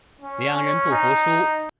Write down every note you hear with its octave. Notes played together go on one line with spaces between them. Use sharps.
C#4
C#4
D#4